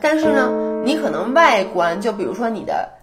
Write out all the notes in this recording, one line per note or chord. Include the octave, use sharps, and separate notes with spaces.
A3 D#4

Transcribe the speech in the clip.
但是呢，你可能外观，就比如说你的。